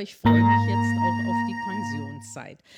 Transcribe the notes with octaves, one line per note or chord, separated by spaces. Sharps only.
G#2 A#3 A#5 A#6